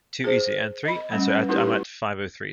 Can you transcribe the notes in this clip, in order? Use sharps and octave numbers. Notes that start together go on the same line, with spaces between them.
G#4 C5
D#5 B5
G3 A3 C#4
B4
A3 D#4 E4 G4 A#4 B4